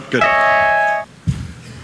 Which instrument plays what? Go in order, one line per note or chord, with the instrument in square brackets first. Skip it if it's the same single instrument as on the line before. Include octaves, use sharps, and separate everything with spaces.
[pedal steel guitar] C#5 D#5 E5 [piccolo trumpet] G#5